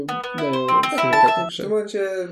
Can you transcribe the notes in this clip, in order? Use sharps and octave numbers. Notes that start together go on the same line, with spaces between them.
B3
B3
E4
C5
C4
C4
E4
A5
E5